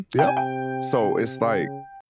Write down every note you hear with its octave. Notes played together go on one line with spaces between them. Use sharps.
C3 G5
G#5
G5
C3
C#3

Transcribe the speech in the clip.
Yep. So it's like